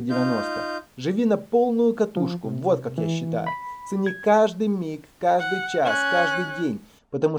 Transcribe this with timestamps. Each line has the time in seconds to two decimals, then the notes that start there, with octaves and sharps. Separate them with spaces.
0.10 D#4 F4 G6
2.17 F3
2.45 C3
2.98 E3
3.47 B5
4.06 G#6
5.40 F#5
5.84 C#4 F#6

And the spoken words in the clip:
90. Живи на полную катушку, вот как я считаю. Цени каждый миг, каждый час, каждый день, потому